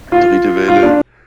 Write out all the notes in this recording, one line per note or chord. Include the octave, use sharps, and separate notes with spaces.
F4
F4
D4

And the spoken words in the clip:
dritte Welle